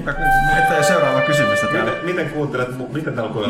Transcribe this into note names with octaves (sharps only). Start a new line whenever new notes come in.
G5
D5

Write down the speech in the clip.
Että seuraava kysymystä täällä. Miten, miten kuuntelet, mu- miten täällä kuulee?